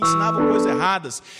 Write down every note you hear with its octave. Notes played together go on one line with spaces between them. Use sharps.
E3 C#6 E6
B3 D4 A4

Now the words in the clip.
ensinavam coisas erradas,